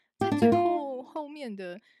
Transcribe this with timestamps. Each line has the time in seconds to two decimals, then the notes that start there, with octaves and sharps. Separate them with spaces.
0.21 G4
0.32 D4
0.42 A#3
0.52 F4